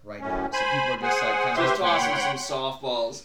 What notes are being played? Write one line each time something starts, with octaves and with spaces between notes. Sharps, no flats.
F#2 A2 C#4
C5 G#5 B5
G#4 C5 F#5 G#5
G4 B4 C5 E5 C6
C#5 F#5 G5 B5 C6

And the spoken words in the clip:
right now. So people are just like kind of Just tossing some softballs.